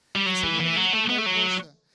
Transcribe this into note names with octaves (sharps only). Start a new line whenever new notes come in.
G3
F#3
E3
E3
F#3
A3
B3
A3
F#3